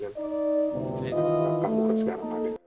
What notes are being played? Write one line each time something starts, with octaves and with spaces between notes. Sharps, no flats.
D#4 D5
G1 D2 C3
D#3 E3 E4 F4 D#5
A3
A#3 D#4 A4